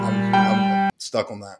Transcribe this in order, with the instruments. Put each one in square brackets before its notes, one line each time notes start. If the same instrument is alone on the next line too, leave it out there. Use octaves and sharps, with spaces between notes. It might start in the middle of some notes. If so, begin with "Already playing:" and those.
Already playing: [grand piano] A#2 G3
G3 G5